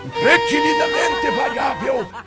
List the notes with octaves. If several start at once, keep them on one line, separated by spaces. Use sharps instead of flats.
A#4 A#5